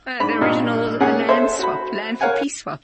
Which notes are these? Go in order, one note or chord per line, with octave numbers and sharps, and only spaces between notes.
G#2 D4 B5
G2 A#2 D#5 F5
A#3 C#4 G#4 F#5 G#5
A4 C5 C#5 E5
F#4 B5
A#4 C#5 F5 F#5 G#5